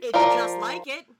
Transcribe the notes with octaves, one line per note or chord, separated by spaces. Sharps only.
F3 F4 A#4 D5 A#5